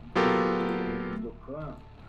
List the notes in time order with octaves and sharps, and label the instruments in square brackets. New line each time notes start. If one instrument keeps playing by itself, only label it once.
[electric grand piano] F#3 B3 F4 G4 A4 A#4